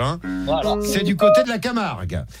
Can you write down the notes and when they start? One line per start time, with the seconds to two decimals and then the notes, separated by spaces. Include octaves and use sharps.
0.24 F#2
0.63 G#3
1.21 D#5